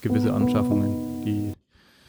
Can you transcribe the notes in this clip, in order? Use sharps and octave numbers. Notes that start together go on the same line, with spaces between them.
B3
B3
D#4